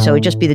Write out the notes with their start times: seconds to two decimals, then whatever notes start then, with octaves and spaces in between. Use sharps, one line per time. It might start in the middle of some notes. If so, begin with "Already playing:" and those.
Already playing: A2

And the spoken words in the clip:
So it'd just be the